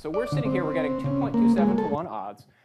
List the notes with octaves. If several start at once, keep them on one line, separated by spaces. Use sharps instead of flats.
D5
D3
C4
C#3
A#3
G#3
A4